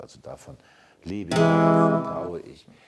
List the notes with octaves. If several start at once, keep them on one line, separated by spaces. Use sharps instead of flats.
C3 E3 G#3